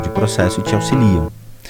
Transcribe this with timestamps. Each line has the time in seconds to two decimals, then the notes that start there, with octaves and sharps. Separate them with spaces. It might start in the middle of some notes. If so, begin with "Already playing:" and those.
Already playing: A2
0.15 G3
0.40 A2
0.66 E3
0.92 A2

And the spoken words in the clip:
de processo e te auxiliam.